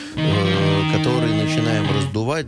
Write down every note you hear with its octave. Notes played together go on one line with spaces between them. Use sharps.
D#3
F3
F3
C#3
D#3
C#3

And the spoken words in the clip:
э, которые начинаем раздувать